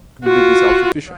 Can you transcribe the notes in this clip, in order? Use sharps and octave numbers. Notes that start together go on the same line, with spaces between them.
F4 F#4